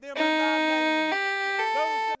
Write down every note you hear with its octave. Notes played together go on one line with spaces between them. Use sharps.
D#4
G4
A4